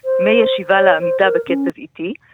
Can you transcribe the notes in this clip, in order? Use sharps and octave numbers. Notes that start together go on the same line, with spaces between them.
C5
C#5
C5
A#4
C#4